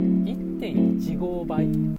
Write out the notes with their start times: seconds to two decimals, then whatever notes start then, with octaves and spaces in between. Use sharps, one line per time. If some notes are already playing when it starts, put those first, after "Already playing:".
Already playing: F#3 A3 C4 E4
0.74 F#3 A3 C4 E4
1.58 D#3 A3 D#4